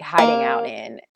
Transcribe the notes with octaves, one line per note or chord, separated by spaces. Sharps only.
A#3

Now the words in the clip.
hiding out in.